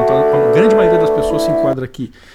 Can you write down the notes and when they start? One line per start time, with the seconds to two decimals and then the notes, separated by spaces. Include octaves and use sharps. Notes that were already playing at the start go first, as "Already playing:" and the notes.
Already playing: A3 F#4
0.08 D5
0.20 D4
0.33 B4
0.57 A3 A4
0.93 A3
1.30 E4